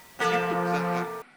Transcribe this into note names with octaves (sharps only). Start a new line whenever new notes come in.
C3 F3 A#3 A4